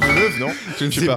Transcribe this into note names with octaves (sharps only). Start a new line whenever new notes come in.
B6
C#7
D7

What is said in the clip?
Mes meufs, non? Je ne sais pas.